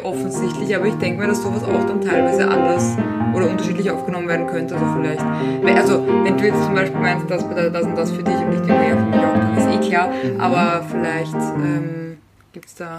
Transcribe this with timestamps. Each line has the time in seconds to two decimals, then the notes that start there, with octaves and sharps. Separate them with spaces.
0.12 C3
0.34 D#3 A#3 F4
0.56 C3
0.79 D#3 A#3 F4
1.00 A#2
1.23 G3 A#3 F4
1.44 A#2
1.66 G3 A#3 F4
1.88 G3
2.10 C4 F4
2.32 G3
2.54 C4 F4
2.76 A#2
2.98 A3 D#4
3.20 A#2
3.42 A3 D#4
3.63 F3
3.85 C4 G4
4.08 F3
4.30 C4 G4
4.52 C3
4.74 D#3 A#3 D#4
4.95 C3
5.17 D#3 A#3 D#4
5.40 C3
5.62 G3 A#3 F4
5.83 C3
6.06 G3 A#3 F4
6.28 C3
6.50 D#3 A#3 D#4 G4
6.71 C3
6.94 D#3 A#3 D#4 G4
7.16 F3
7.37 A3 D#4 G4
7.59 F3
7.82 A3 D#4 G4
8.03 F3
8.26 A3 C4 G4
8.47 F3
8.69 A3 C4 G4
8.92 A2
9.13 A3 C4 D#4
9.35 A2
9.57 A3 C4 D#4
9.79 G3
10.00 C4 G4
10.22 G3
10.45 C4 G4
10.67 D#3
10.90 A#3 D#4 G4
11.11 D#3
11.33 A#3 D#4 G4
11.55 D3